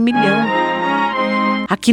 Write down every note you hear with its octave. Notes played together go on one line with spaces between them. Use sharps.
D#3 G#3 C#4 G#5
F3 G#3 C4 D#4 A#5
G#3 C#4 A#5
G#3 C4 D#4 C6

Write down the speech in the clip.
milhão. Aqui